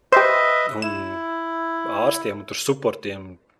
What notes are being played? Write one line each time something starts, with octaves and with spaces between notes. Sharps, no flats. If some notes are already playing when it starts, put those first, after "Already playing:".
G4 B4 C5 D#5 E5
E4 E7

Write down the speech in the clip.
un ārstiem un tur supportiem